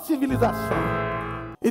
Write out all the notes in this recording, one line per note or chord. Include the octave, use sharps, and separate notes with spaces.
A1 G#4 C5 E5
A#1 A2 E3